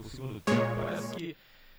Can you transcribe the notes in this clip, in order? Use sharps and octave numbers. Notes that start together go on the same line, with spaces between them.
A#2 G#3 C#5